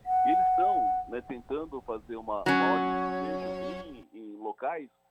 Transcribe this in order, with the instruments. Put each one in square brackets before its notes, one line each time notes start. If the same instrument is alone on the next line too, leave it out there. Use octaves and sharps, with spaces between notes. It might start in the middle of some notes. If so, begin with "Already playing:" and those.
[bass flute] F#5
[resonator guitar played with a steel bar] F#3 C#4